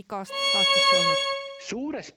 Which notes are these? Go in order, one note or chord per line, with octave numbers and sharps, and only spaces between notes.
C#5 C#6